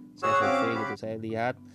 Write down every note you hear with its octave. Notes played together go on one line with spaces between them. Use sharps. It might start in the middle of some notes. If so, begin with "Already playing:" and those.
F#4 G#4 C#5 F#5 E6
C4 C#4 F5 D6
F#4 G4 B5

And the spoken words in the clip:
Saya survei gitu saya lihat